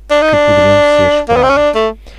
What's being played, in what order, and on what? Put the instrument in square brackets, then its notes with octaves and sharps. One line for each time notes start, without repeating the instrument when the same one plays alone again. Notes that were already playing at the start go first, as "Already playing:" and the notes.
[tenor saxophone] D4
D#4
D4
A#3
B3
C4
C#4
D4
A3